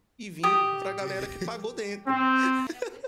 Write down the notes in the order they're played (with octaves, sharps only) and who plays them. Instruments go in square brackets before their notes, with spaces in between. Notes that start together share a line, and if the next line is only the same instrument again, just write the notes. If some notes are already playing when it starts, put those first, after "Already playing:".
[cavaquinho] G4 D#6
[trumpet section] C4